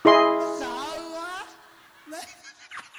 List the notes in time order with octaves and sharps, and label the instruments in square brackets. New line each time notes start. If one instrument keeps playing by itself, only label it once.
[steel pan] E4 G#4 D#5 C6